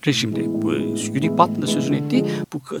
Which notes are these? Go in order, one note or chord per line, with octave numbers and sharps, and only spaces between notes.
A2
E3 G#3 B3 E4
A2
E3 G#3 B3 E4
A2
E3 G#3 B3 E4
A2
E3 G#3 B3 E4
D3
F3 G#3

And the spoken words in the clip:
rejimde bu Judith Butler'ın da sözünü ettiği bu